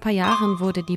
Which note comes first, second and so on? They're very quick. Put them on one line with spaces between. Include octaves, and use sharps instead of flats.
D#6 C6 D6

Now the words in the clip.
paar Jahren wurde die